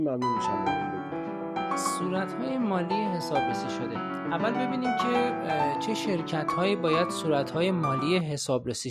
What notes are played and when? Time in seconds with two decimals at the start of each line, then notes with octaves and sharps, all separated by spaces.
0.21 B2 B5
0.36 F#3
0.44 A5
0.52 E4
0.66 D3 G5
0.81 F#3
0.96 C#4
1.12 E3
1.27 G3
1.41 E3
1.56 F#3 G5
1.71 C#4 C#6
1.86 F#3 C#6
2.01 D3
2.16 F#3
2.31 E4
2.46 E3
2.61 G3
2.75 E3
2.90 E3 A5
3.05 B3
3.20 E3
3.35 A2 G5
3.50 G3
3.65 E4
3.80 C#3
3.95 F#3
4.09 C#4
4.25 D3
4.39 G3
4.55 D3 F#5
4.69 F#3
4.84 A3 F#5
4.99 F#3 C#6
5.14 A2 G5
5.29 E3
5.45 A2
5.50 G5
5.59 C#3 A5
5.75 E3
5.89 E4
6.04 D3
6.19 F#3
6.34 E4
6.48 E3 C#6
6.63 B3
6.79 E3
6.88 D6
6.93 A2 C#6
7.09 G3
7.24 E4
7.38 B2
7.53 G3
7.69 B2
7.83 A2 D6
7.98 F#3